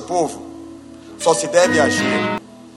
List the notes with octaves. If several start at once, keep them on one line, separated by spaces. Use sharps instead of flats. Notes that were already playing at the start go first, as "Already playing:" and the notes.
D5
G2 B3 D#4 A#6
A#2 F#3 G#3 F5